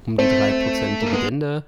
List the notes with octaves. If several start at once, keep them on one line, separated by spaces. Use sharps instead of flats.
A3 C4
G3 A#3
G#3 B3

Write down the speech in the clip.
um die 3% Dividende,